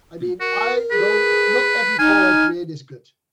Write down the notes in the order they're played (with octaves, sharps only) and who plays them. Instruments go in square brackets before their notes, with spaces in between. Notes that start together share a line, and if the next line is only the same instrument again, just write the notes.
[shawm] F#4 [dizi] A#4
[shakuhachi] G#4 [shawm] B4
[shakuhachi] D#4 [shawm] G#5 [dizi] F6